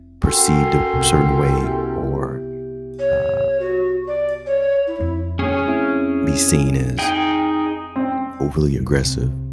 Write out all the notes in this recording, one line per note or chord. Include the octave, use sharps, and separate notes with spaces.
C#4 F#4 A4 A#4 G5 C6
C#5
F#4
D5
C#5
E4
C#4 G#4 C#5
D#4 G#4 G5
C4